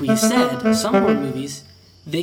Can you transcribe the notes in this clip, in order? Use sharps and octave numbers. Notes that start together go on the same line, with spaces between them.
A3
A3
B3
A3
G3
A3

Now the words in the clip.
we said, some horror movies they